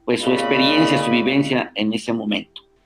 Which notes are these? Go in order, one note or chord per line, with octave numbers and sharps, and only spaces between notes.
A#2 C#3 D#5 B5